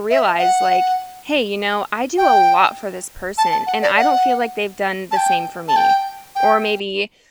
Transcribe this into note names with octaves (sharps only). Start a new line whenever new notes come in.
E5
F#5
G5
A5
A5
F#5
D5
F#5
A5
G5
A5
G5
G5